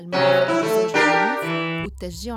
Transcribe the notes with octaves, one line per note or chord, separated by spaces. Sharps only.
C3 F#3 C#4
E4
A3
D4 G4 A#4
E3